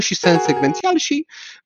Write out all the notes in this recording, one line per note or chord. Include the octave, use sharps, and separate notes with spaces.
G#4 A#4
F#4 G#4
G#4 A#4
G#4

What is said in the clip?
și sens secvențial și